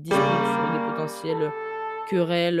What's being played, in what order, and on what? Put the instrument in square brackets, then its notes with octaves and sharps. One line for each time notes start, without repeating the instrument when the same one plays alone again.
[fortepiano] C#3 G3 [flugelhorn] A#3
[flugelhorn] A4